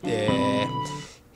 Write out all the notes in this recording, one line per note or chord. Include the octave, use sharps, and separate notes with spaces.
F#3 D4 F#4 D5 F5 A5
B2 E3 B3 C4 B5
D3